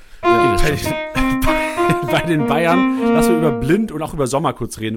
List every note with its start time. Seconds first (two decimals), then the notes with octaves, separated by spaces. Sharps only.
0.24 F4
0.85 D#4
1.16 C4
1.47 D#4
1.77 F4
2.08 D#4
2.39 A#3
2.70 C4
2.99 A#3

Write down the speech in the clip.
Ja, Ihr wisst bei, den, bei den Bayern, lass wir über Blind und auch über Sommer kurz reden.